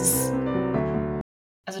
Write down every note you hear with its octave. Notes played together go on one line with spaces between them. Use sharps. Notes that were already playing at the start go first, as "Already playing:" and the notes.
Already playing: C2 B4
C2
C5
C3
D5
F#3
D2 E5
D2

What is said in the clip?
ist, also